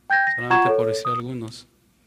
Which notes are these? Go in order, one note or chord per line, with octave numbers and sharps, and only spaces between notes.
G5 G6 G#6 A#6
A#6
F4 F#5 A#5 C#6 G#6 E7
A4 C#5
D#6